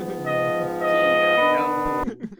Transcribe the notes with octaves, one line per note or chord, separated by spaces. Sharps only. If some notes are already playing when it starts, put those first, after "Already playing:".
Already playing: G#2 F3 B3
D#5
D#5
D#3 B3 D4